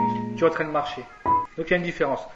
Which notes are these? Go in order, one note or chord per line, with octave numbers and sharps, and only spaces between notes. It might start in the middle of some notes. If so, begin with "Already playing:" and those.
Already playing: A#2 G#3 A#5
B5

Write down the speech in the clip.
tu es en train de marcher. Donc il y a une différence.